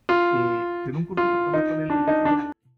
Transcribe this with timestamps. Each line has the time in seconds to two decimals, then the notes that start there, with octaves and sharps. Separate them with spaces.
0.09 F4
1.17 F4
1.54 D#4
1.90 D4
2.08 D#4
2.25 D4